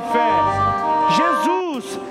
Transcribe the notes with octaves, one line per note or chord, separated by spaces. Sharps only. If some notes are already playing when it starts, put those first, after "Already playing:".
Already playing: A#3
D#4
D5
G4
A#3
D#4
D5
C5
D#4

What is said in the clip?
fé. Jesus,